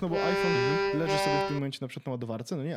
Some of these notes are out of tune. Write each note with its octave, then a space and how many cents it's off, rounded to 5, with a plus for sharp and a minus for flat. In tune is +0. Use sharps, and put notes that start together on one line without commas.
G3 +10
G3 +0